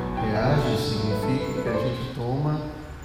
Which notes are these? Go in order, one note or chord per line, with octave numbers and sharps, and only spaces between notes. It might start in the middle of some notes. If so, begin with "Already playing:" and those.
Already playing: E2 B2 F#3 B3
E2 G5
E5
B2 F#3 B3
A4
G2
F#3 A3
B4
G2 A4
B4
F#3 A3
B4
D5
E2 C5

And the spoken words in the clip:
reage significa que a gente toma